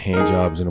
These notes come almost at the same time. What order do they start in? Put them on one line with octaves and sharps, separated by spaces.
A#4 D#4 G#4